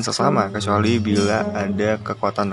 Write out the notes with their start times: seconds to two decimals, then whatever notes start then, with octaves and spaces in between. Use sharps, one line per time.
0.19 G3
0.50 G2
1.09 F#2 A3
1.40 G#3
1.69 G#3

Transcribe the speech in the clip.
sesama kecuali bila ada kekuatan